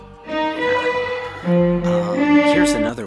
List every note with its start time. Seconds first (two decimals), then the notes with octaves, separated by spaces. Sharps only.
0.27 D#4
0.59 B4
1.42 F3
1.81 F3
2.16 D4